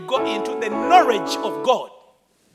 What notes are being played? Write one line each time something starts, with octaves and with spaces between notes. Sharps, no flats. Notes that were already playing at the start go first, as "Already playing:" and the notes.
Already playing: F#4
A3 C#4 E4 A4
A3 C#4 E4 C#5
B4
A4
B4
A3 D4